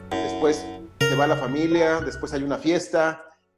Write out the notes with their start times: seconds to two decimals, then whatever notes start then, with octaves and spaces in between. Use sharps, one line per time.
0.12 F#2 E4
1.01 C#3 A#4
1.72 C5 A5
1.99 C2 F#6